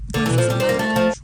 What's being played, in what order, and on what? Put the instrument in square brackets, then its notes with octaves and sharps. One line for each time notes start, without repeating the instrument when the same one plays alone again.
[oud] D3
E3
F3
G3
C4
A#3
A3
F3